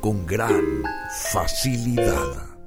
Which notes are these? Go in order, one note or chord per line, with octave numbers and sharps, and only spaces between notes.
D#4 E4 G4 G#4
G#5 A5 F#6 G#6
E5 A#6
F4 A#4 B4 C#5 F5
B4 C6 F6